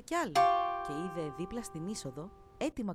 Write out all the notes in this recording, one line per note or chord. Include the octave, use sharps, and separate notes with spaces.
F4 G4 C#6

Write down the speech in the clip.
κι άλλο και είδε δίπλα στην είσοδο έτοιμα